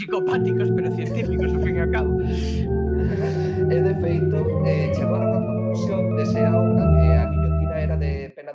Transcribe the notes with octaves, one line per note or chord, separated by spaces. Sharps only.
F#4
A#2 F3 A3
A#2 F3 A3
D2 C3 F3 A3 F#4
D2 C3 F3 A3
D2 C3 F3 A3
D2 C3 F3 A3 G4
F#4
F#2 D#3 G3 G4
F#4
F#2 D#3 G3 F#4
F#2 D#3 G3 F4
F#4
A#4
F#2 D#3 G3 C5
C#5
C5
C#5
A2 F3 A3 D#5
E5
A2 F3 A3 D#5
C#5
C5
A2 F3 A3 C#5
D#5
A2 F3 A3 E5
D#2 D#3 G3 E5
D#2 D#3 G3
D#2 D#3 G3